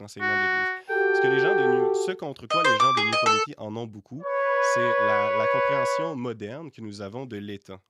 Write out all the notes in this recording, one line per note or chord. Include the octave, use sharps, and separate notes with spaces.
F#4
F#4 G4 A4 G5
D#5
C5
D6
G#4
D#5
A4
B4 C#5